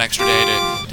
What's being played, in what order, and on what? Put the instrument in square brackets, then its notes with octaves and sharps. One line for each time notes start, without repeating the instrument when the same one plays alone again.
[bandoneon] F4 [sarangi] G4 [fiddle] D6